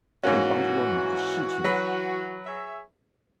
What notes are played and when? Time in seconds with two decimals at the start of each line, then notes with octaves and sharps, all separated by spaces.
0.23 G#2 E3 A#3 C#4 F#4
1.64 F#3 B4 B5
2.46 G#4 C#5 E5